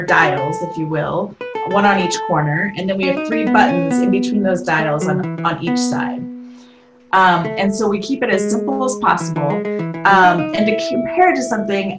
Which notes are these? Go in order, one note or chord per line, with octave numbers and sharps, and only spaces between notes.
A4
F#4
A4
B4
A4
A4
A4
A4
A4
C#4
D#4
D#4
B3
C#4
B3
A3
F#3
E3
E3
B3
A3
G#3
E3
E3
G#3
G#3
E3
E3
F#3
D#4
D#4
E4